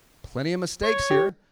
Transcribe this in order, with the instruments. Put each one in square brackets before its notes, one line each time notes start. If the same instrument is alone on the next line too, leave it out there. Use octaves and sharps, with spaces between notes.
[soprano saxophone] C#5
[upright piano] G4